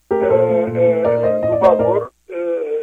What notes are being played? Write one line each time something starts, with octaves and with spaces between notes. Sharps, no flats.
A3 G4 A#4
A#4
A#2 A4 C5
A3
A#2
A3
A#2 A#4 D5
A3 C5 D#5
A2 D#5
D5
A3 C5 D#5
A2 A#4 D5